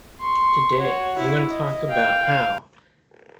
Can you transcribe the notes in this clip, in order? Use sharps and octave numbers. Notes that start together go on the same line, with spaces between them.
C6 C#6
F#4 C#5
E4
D#5
F5 G5
F5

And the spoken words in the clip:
today I'm going to talk about how